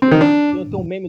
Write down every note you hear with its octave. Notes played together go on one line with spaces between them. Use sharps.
C4
D#3
D4